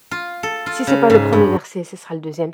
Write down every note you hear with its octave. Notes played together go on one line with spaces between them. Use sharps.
F4
A4
F4
C#3
G#2
G2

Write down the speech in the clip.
Si c'est pas le premier verset, ce sera le deuxième.